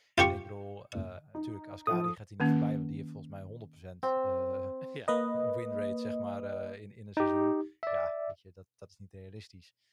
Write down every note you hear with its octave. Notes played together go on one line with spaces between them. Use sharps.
F4 G4 C#6
D#4
F3 F4 A4 D#6
D#3 A#3 C#4
C4
A#3 B4 D#5
D#4 G4
D5 E5